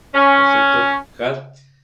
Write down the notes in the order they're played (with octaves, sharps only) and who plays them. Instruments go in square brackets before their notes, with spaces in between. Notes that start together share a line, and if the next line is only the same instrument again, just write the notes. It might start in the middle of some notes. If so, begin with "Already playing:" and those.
[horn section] C#4